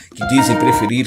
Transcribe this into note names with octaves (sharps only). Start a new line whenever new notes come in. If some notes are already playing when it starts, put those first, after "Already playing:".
F5
D#4
A#4
B5